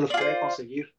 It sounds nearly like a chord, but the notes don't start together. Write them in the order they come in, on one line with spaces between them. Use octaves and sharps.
D5 F4 G#4 C5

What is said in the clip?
los puede conseguir.